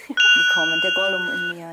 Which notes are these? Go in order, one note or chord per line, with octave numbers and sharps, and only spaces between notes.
F#6 F7